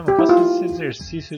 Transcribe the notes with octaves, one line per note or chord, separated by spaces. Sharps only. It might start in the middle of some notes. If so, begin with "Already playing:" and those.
G4
E4
F4